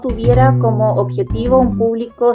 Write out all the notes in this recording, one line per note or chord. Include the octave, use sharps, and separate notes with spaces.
F3
A#2
B2
G#2
F#2
G2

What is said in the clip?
tuviera como objetivo un público